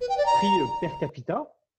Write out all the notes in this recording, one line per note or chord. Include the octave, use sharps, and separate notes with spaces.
B4
G5
D5
A#5